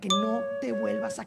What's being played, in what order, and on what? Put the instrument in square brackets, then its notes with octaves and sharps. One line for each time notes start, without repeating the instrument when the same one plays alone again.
[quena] C#5 [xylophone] D6
[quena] C#5